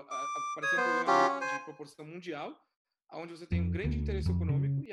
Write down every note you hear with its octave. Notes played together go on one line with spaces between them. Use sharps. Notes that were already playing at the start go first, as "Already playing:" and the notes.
D6
C#5 D#6
B3 C5
F#3 C#4 F4 G4
C#4
C5 G#5
F2
D2
F2
C#3